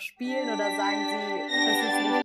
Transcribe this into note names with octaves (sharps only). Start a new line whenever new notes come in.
D4 G4 B6
B3 D4 G4 A#6
A6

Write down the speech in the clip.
spielen oder sagen Sie, bis es nicht